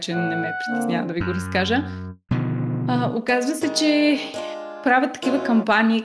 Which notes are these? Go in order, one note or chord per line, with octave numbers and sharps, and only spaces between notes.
A2 F#5
D3 A#3 C4 D4
F#2
B2 D3 D#3 F3
G#3
D#3 G3 G#3
G#3 D4 F4
A2 E3 F#3 G#3 A3 F4